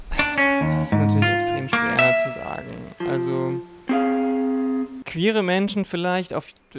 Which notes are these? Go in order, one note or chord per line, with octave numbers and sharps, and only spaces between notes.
D4
C#4
D#2
G#2
F4
A#3
E5
F3
C4 G#4 F5